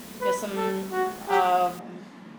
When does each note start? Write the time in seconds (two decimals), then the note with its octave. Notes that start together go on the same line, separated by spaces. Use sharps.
0.21 B4
0.56 A4
0.92 F#4
1.29 G4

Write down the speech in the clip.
ja som a,